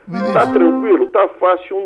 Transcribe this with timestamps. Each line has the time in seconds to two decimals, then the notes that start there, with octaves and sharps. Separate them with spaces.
0.13 A#3
0.20 C5
0.27 G4
0.34 A#4
0.41 C4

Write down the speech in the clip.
Está tranquilo? Está fácil?